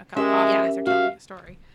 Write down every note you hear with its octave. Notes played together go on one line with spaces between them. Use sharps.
G#3 C#4 G4 A#4 E5
F#4 E5 F5